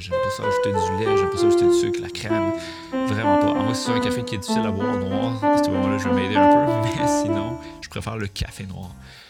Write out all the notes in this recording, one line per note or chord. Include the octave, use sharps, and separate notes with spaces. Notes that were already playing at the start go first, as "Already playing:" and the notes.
C5
B4
A4
G4
F4
E4
C4
D4
C4
B3
A3
B3
C4
D4
C4
B3
D4
E4
D4
E4